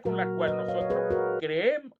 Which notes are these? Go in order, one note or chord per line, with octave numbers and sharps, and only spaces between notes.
A#2 F#3 A#3 F#4 A#4
B4 D#5
C#5 F5
C#5
G#4 B4
F#4 A#4